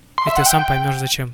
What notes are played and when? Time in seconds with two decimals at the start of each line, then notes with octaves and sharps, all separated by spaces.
0.18 C6
0.27 E5
0.37 F#5
0.46 G5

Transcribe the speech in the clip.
и ты сам поймешь зачем.